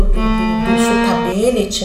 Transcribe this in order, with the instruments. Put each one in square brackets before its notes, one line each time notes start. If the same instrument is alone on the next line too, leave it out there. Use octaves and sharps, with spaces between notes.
[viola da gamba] A3
A#3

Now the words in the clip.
do, do, do suitability,